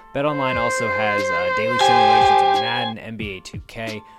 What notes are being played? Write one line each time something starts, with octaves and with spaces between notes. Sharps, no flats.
C5
G4 G#5